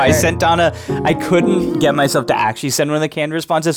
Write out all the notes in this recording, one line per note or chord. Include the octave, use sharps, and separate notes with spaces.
F2 A#2
D#1 C#3 F#4 G#4
C#4 D#4
F3 A3 B3 C4 D#4 F4